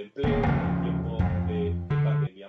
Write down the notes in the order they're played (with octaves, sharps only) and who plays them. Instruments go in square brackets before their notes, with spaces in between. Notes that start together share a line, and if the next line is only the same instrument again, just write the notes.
[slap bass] D#1 A#3
D#2 C#3 F3
F2
D3